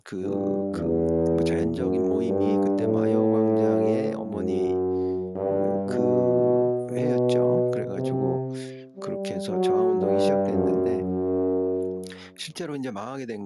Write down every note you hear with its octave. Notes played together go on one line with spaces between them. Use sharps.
G2
E2
F#2
G2
A2
F#2
G2
B2
B2
C3
G3
F#3
G2
F#2
F#2